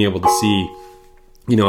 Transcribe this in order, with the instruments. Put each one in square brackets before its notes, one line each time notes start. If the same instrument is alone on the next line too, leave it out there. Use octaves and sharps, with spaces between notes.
[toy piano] F#4 A#4 G#5 C6 C#6